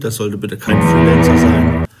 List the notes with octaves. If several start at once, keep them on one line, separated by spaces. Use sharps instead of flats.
E2